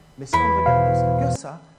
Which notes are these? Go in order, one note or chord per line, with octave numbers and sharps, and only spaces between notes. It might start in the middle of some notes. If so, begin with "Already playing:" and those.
E2 E4 B5
B2 C5 F5